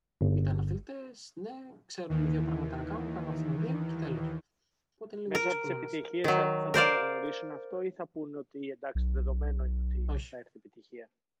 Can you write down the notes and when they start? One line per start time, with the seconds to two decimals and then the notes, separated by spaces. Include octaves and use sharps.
0.21 G1
2.09 D#2 D#3 E3
5.35 A#4
6.24 D#3 F#3
6.74 A#4 C5 D5 F5
8.95 B1